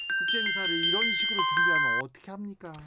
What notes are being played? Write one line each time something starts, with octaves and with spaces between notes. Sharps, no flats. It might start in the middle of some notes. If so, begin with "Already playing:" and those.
Already playing: F7
G6
G7
C7
G7
G7
C7
G7
C6
G6
C7